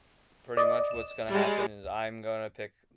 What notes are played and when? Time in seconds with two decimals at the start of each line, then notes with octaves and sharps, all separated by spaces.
0.57 D5 D#5
0.91 E7
1.29 G3 G#3